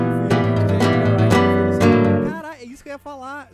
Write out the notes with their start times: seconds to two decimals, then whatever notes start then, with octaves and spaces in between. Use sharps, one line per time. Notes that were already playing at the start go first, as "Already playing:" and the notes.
Already playing: A#2 E3 G3 B3
0.30 A#2 E3 G3 B3
0.44 A2
0.56 G#2
0.69 G2
0.80 G#2 E3 G3 B3
0.93 A#2
1.05 A2
1.18 A2
1.30 F#2 E3 G3 B3
1.80 G2 D3 F#3 A#3
1.92 A2
2.04 G2